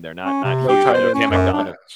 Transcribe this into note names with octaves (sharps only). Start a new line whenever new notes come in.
C#4
C3
G4
C5
C#4
F#2
D4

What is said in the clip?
They're not not no huge. I know Cam McDonald.